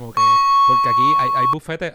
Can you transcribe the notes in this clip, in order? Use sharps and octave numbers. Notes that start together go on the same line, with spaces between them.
C#6